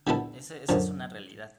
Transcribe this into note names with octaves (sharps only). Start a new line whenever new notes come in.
D3 G3 B3 E4 A4
F#2 D3 F3